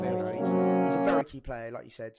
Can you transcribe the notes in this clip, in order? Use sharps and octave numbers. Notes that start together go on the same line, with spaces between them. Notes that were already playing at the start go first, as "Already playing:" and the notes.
Already playing: G#2 F#3
C3 F#3 A#3 C#4